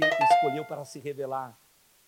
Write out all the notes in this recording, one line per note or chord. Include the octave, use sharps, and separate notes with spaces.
D#5
E5
A5
F5